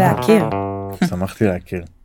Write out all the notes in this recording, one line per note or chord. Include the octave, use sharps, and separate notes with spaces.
G#2
B2
E3
A2
G2